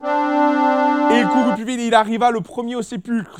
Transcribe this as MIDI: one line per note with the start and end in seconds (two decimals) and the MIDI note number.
0.02 1.54 60
0.02 1.54 62